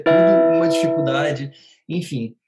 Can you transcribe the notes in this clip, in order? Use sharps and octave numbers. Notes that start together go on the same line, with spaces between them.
E4 B4 E5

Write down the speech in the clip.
tudo uma dificuldade, enfim.